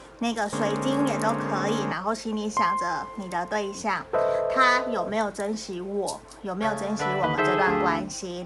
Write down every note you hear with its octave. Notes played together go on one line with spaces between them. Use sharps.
D3 G#3 A#3 C4 C#4
C6
A4 B4 C5 D#5 E5
C#3 A3 C#4
D3 D4 B4 E5
D#2 B4 D#5
D#3 G#4 A4 C5 E5
D2 F4 G4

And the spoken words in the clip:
那个水晶也都可以。然后心里想着你的对象，他有没有珍惜我，有没有珍惜我们这段关系？